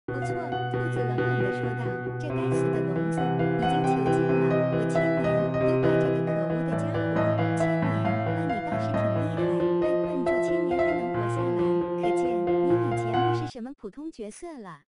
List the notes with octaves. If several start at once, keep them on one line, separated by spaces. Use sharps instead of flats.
B2
F5
B2
B2 F#5
B2
B2
B2
B2
B2
B2
B2
C3
E3
E3
E3
C3 F#5
E3 F5
C3 F#5
C3 G5
E3 G5
C3
C3 D#5
E3
E3 E5
C3
D#5
C3
D#5
C3
E3 D#5
E3
E3 D#5
E3
A2 D5
E3 D5
A2 D#5
E3 F5
E3 E5
A2
A2 F5
E3
E3 F5
A2
A2 D#5
E3
F3 D5
F3
F3 D#5
F3
F3 E5
F3
F3 F5
E5
F3 F5
A#2
F3
F3
F3
F3 F5
F3
F3 F5
A#2
A#2 F5
A#2 F#5